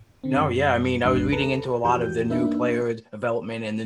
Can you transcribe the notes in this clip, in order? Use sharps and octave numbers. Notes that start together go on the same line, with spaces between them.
D3 C4
F#2 G3
A#1 E2 G#2 D4 F#6 C7
A4 B4 A5 A#5
F2 E3 F#4 G4 G6
A#3 D4 D#4 B4 E5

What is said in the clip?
No, yeah. I mean, I was reading into a lot of the new player development and the